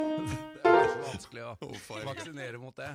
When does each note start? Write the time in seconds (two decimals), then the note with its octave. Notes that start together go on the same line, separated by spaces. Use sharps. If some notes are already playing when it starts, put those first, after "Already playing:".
Already playing: D#4
0.65 F4 A4
0.73 G4 A#4